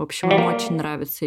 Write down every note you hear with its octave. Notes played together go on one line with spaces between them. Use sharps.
F#3
G3
A#3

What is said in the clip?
общем, им очень нравятся